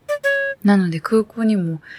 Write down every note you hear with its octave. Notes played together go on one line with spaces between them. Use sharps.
D5
C#5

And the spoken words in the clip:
なので空港にも